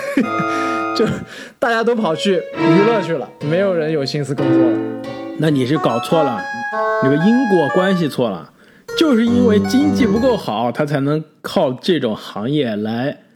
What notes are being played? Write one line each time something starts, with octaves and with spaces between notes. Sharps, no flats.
A2 F5 D#6
C#5
D3 D#3 E4 F4 A#4
A#3 C4
A#2 A3 C#4 E4 C5
G4 C#5
F3
F#4
E6
C#4
G#5
A3
G#5
D5
A#4
G2
F#5
G2
D#2
G#5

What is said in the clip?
就大家都跑去娱乐去了，没有人有心思工作了。那你是搞错了，你这个因果关系错了，就是因为经济不够好，他才能靠这种行业来